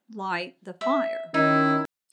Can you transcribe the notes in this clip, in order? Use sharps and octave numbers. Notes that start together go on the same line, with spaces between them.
E5
D#3 C#4 D#4 E4